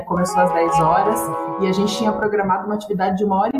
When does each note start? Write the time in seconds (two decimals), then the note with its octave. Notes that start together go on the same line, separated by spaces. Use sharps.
0.16 F#4
0.28 G#4
0.39 B4
0.50 F#3 C#5
0.68 G#4
0.78 F#3
0.87 B4
1.00 C#5
1.05 E4
1.12 B4
1.33 E4
1.61 F#3
1.88 F#3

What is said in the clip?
Começou às 10 horas e a gente tinha programado uma atividade de uma hora e